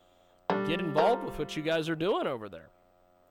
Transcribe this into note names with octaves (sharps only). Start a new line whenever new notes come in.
G3 A3 D4
F3 A3 A#4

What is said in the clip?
get involved with what you guys are doing over there?